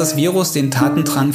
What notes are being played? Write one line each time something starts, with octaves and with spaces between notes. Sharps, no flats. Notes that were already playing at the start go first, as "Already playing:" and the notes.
Already playing: D#3 D#4
D3 D4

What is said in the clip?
das Virus den Tatendrang